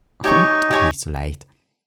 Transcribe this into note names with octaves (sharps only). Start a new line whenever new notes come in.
D#4 G4 C#5 G#5 C#6
G4 C#5 G#5 C#6